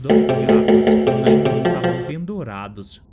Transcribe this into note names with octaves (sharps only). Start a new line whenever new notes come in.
D2
C3
D2
D2
D2
C3
D2
C3
F3
F3